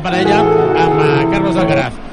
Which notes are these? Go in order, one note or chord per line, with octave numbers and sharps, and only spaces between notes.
A2 E3 F#4
G#4
A4
C3 E3 F#4
G#4
A4
C3 E3
A2 E3 C#5